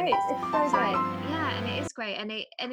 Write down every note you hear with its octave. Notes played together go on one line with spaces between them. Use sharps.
G2 F3 C4 G5 B5
D6
A5 C6
B5 D6
G2 F3 B3 E4 C6 E6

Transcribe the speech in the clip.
and it's, it's so, so great I, yeah and it is great and it and